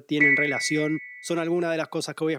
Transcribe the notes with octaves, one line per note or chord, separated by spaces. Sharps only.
B6 C#7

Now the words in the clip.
tienen relación? Son algunas de las cosas que voy a